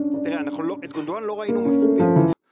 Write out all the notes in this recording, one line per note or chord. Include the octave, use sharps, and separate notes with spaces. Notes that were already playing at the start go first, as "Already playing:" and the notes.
Already playing: C#4 D4
D4
A#3
C#4
A3
F3
E3